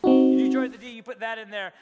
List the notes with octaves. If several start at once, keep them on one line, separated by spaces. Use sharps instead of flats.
C4 D#4 F#4